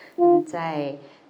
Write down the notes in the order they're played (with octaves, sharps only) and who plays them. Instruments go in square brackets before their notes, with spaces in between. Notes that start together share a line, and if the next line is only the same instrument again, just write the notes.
[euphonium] F4